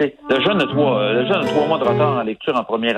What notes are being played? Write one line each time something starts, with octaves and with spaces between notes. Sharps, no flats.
D4
C3 G#3 A3
F4 G4 A#4 B4
B2 G#3 F#4 G#4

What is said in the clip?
le jeune a trois, le jeune a trois mois de retard en lecture en première